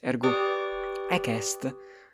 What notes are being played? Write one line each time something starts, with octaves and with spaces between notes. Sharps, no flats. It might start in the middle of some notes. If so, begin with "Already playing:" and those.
G4 B4 D5 G5 C#6 D#6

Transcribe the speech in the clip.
Ergo, ec est